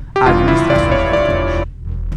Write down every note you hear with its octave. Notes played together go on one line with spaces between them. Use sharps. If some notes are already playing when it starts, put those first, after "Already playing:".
G4
G1 G2 E3 F4
E4
D5
C#5
D5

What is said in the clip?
a administrações futuras.